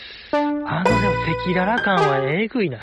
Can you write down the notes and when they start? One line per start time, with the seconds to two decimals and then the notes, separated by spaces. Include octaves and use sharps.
0.33 D4
0.85 A#1 B4 D#7
1.78 G6
1.97 G4 G#4